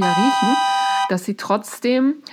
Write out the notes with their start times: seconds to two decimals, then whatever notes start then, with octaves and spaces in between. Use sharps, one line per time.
0.02 G5 B5 D#6